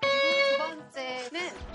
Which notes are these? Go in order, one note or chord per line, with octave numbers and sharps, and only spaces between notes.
C#5